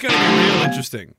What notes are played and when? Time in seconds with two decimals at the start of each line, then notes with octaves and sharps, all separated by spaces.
0.09 D3 F3
0.24 F#3 A3 G4
0.63 B3 F5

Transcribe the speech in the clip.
going to be real interesting